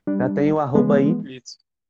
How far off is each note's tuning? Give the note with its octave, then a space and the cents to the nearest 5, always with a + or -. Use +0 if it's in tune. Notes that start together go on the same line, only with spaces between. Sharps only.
G3 +0 D4 +0
E3 +20 G#3 +0 B3 -20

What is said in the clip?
Já tem o arroba aí. Isso.